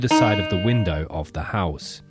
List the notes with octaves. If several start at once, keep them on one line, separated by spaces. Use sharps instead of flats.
D#4